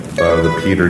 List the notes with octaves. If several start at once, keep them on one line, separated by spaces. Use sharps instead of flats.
C#5
B4
B4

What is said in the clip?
uh, the Peter